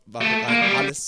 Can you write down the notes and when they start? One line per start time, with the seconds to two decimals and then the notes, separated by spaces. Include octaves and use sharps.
0.21 A3
0.49 A#3
0.62 G3